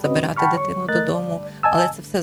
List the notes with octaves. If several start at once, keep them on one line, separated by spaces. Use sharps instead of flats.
C4 C#4 F#4 B4 D#5
F#5 G5 A5 B5 C#6 F6
C#5 C#6
A3 A#4 D#5 F#6 A6
D5
D#5 G#5 A5 E6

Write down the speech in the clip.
забирати дитину додому, але це все